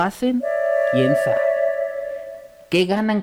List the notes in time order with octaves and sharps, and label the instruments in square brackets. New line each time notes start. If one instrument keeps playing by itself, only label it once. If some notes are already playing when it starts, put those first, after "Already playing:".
[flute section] C#5 D5 E5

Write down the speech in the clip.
hacen? ¿Quién sabe? ¿Qué ganan